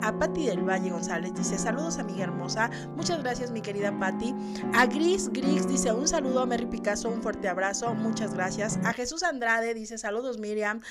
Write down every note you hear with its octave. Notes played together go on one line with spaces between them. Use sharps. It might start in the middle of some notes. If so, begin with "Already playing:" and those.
Already playing: A#2 F3 A#3 C#4 F#4
F#3 A3 C#4 F#4
F3 A#3 C#4 E4 G4
D3 G3 C4 F4
C3 E3 G3
B2 G#3 C4 D#4
B2 G#3 B3 D4 F4
A#2 F#3 A#3 D4 F#4
G3 A#3 D4
G3 C4 E4
C3 E3 A3 D4
C3 D#3 F#3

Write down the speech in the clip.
A Patti del Valle González dice, saludos, amiga hermosa. Muchas gracias, mi querida Patti. A Gris Grix dice, un saludo a Mary Picasso, un fuerte abrazo. Muchas gracias. A Jesús Andrade dice, saludos, Miriam.